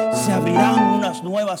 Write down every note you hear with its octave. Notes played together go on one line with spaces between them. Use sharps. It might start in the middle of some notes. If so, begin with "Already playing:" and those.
Already playing: A3 E5
B2
A3
B3 G5
A5